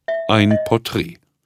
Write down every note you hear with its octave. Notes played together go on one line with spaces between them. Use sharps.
E5
D#5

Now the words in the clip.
Ein Porträt